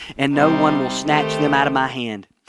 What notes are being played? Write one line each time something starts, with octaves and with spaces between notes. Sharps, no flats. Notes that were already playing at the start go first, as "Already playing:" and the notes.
C3 G3 C4 D#4
D#3 A3 C4 G4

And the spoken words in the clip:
and no one will snatch them out of my hand.